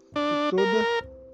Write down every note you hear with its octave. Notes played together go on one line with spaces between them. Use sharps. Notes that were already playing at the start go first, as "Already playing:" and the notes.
D4
A#4